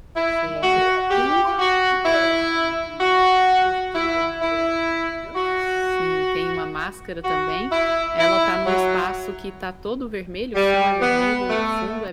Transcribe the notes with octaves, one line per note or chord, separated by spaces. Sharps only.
E4
F#4
G4
F#4
E4
F#4
E4
E4
F#4
F#4
E4
E4
F#3
G3
B3
A3